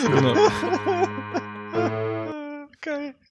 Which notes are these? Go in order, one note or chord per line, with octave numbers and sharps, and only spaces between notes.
G#2
A2